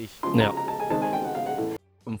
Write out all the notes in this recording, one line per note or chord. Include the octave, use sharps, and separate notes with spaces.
C#3 F3 G#3 C6
A#5
A#5
A5
G#5
D#3 G#3 C4 A5
G#5
G5
F#5
F5
F#5
A2 E3 A3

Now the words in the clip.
ich. Ja. Und